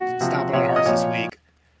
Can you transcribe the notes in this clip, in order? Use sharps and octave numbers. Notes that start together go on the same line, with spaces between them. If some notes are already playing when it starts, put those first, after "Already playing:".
Already playing: F#4
C3 F3
C3 F3 C#5
D#5
A#2 F3 C#5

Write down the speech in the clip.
stomping on hearts this week,